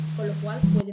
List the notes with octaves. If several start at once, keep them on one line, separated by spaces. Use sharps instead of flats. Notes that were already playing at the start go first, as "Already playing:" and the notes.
Already playing: D#3
E3 G3